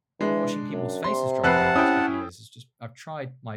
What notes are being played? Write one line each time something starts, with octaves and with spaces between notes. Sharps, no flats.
E3 G#3 D4
F#2
C3 C6
F1 B4 F#5 A5 E6 F#6 C7
C#4 E4 G5 D#6